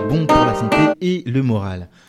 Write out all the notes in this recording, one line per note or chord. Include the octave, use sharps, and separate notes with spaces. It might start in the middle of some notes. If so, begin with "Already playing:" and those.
Already playing: A3 D#4 A4 C5
G3 C4 D#4 G4 A#4
A3 D4 D#4 G4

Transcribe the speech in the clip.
bon pour la santé et le moral.